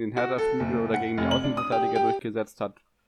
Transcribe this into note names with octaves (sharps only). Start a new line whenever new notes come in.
F#4
A4
F#1
F#5
F1
F#7
D4
D#6
G4
G4